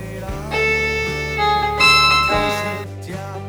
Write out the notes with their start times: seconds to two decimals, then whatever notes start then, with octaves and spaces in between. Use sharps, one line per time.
0.52 A4
1.39 G#4
1.78 C6 E6
2.30 G#3